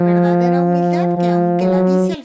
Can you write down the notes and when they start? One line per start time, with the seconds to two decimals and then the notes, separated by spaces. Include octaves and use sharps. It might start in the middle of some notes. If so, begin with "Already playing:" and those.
Already playing: F3
1.17 F3
1.61 F#3